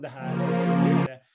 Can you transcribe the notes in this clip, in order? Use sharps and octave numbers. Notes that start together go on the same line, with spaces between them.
C#3 F3 A#3